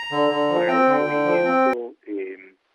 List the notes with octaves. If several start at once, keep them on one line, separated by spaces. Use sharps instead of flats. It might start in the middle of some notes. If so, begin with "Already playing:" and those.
Already playing: A#5
D3
D3
F3
C4 G5
D3
D3
F3
C4